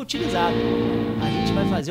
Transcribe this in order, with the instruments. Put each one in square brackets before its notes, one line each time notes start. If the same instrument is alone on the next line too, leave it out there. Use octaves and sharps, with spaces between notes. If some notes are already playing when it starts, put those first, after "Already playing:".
[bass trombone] A#1 [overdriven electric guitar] A2 A#3
[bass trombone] A1 [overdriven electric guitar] G2 G5